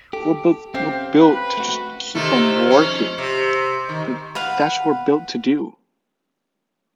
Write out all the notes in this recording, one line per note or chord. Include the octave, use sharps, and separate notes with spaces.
G4 A4
C4 C#4 G4 C5 F5 G5
B4
A3 F#4
C3 D#3 A3
F2 C#4
C3
D#3
B4 F5 F#5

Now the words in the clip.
We're built we're built to just keep on working. Like that's what we're built to do.